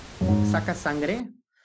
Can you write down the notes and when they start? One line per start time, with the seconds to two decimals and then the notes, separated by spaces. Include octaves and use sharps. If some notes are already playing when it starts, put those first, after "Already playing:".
0.21 F#2
0.28 G#2